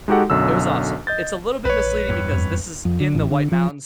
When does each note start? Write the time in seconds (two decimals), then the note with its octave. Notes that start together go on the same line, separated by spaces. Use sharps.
0.08 G#3 D#4 F#4 G4 A4 F#5
0.30 B1 F#2 D3 E6
1.07 D#5 G6 A6
1.65 A#1 B4 C#5
2.09 E2 G2
2.32 F2
2.85 F2
3.00 D3
3.15 A1
3.31 D3
3.52 F3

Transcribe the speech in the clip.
it was awesome. It's a little bit misleading because this is in the White Mountains.